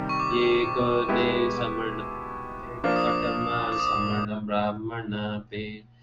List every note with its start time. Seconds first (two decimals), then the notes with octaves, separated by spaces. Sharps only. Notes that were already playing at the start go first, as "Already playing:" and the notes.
Already playing: C3 D#3 G3
0.09 C#6
0.20 D6
1.09 B2 G#3 B3 E4 G4
2.84 F3 A#3 D4 D6
2.96 D#6
3.07 D6
3.72 D6
3.80 D#6
3.87 D6